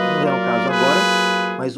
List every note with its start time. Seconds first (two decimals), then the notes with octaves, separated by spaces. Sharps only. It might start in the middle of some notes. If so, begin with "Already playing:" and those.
Already playing: F#3 A#3 F4 B4 D#5
0.25 A#4 D5
0.68 G#4 B4